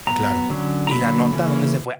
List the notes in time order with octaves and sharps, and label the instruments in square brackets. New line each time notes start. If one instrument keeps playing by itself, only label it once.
[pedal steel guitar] F#3 B3 A#5
D3 F#3 C#4
A#5
D3 F#3 A#3 B5
C#3 E3 A#3 C#4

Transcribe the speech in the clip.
Claro. Y la nota, ¿dónde se fue?